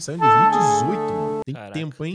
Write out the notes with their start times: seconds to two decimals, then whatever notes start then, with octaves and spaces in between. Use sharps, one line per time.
0.20 D3 A3 A4 A5
0.50 G#4 G#5